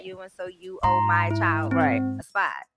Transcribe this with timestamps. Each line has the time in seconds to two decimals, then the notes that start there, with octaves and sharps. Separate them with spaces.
0.83 G#2 A#5 C6
1.31 E4
1.71 C4